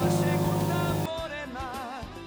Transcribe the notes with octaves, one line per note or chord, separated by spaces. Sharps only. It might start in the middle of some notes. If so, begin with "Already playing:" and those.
Already playing: G#1 G#2 F3